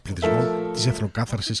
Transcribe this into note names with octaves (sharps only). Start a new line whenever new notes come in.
F3 A3 A4 A#4 E5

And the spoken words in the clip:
πληθυσμού πληθυσμών, της εθνοκάθαρσης